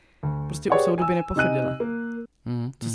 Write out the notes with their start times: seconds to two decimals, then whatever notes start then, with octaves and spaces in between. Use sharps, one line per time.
0.23 D2
0.70 G4 G#4 B4 C#5 D5 F#5
0.98 G#5 E6
1.36 C3 D#4 G#5 F#6 D#7
1.80 A#3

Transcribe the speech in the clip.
prostě u soudu by nepochodila. mm, Co mm.